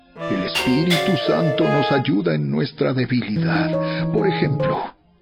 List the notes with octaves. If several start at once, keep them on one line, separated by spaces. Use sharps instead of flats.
E3 D5
D#2 F#4 C5 A#5
C#3 F#4 D5 F5
E4 A4 A#4 D#5
G#4
E3
D#4
C#5
E3
G#4
D3
C5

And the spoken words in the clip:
el Espíritu Santo nos ayuda en nuestra debilidad. Por ejemplo,